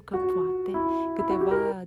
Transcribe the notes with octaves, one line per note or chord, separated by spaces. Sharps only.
F#4
E4
E4
F#4
G4
A#4